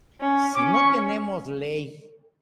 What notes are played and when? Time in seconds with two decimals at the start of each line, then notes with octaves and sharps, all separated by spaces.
0.21 C#4
0.55 C#4 D6
0.73 C#6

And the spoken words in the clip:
si no tenemos ley